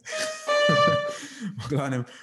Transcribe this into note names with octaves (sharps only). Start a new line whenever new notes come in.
D#5
D5